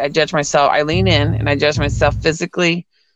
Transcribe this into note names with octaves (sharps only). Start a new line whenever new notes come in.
D2 A2 C3
A#1 D#2 G#2 B2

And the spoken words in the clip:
I judge myself. I lean in and I judge myself physically